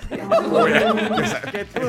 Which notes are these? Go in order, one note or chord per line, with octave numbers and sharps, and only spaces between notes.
G3
G#3
A3
G#3